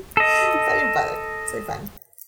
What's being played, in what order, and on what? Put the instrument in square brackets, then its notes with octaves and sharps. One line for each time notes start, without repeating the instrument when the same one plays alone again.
[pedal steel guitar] A4 D#5